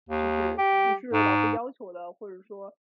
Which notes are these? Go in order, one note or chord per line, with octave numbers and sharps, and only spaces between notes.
D#2
G4
G#2